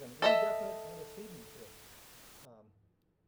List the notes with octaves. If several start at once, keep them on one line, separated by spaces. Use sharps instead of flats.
A4 D#5 E5